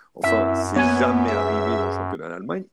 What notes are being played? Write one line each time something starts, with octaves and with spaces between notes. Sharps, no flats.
F#2 C4 E4 A#4 E5
A#3 B3 C#5 G#5
G#4 B4 E5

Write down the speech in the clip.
Enfin, c'est jamais arrivé dans le championnat d'Allemagne.